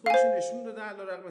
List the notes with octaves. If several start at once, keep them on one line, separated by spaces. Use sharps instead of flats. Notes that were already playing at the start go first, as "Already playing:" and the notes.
C5 F5 G#5